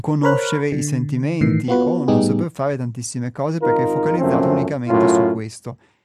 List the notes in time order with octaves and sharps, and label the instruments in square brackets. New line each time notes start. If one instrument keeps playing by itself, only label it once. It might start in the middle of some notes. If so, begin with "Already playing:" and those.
[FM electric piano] A#4 C5 C#5 B5 F6 F#6
D3
A2 D#3 E3 C7
B3 F4 F#4 B4
A2 G3 B3 D#4 G4 G#4
[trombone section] G#1 D#4 F4 A#4
F#2 F3 A3 C4 C#4
F#2 A2 F4